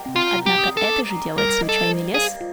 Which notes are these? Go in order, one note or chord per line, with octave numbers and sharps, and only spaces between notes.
F4
G4
A4
A#4
A4
G#4